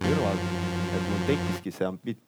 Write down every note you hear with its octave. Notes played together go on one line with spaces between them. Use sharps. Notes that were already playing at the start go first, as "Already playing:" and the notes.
F#2 F3